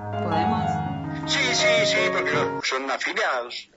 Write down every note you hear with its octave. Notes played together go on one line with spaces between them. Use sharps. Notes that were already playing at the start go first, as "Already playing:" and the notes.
Already playing: G#2
G#3 F5
F2 F#5 G#5
D#3
F#5
F5
D#3
C#3
D#4
D#4
F#3
F5
F#3 D#5
C#3
F#3 C#5
F#3
C#3 A#4